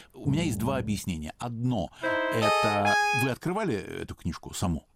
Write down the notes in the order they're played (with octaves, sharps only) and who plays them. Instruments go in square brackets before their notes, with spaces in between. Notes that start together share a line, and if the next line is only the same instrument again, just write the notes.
[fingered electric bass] F1 C#2 A2 G3
[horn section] D#4 E4 C5
G#4 A4 D#5
G#4 G#5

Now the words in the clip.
У меня есть два объяснения. Одно– это... Вы открывали эту книжку саму?